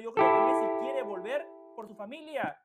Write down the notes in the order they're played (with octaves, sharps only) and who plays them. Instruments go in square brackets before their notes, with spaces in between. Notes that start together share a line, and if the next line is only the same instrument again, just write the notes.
[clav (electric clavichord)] E4 G4 A4